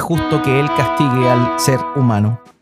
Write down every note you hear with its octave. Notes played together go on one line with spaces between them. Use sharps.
B3 D#4
E4
E4